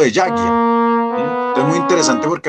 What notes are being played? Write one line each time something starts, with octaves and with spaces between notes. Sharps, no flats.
A#3
B3
C#4
D#4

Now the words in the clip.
de yagya. Entonces es muy interesante porque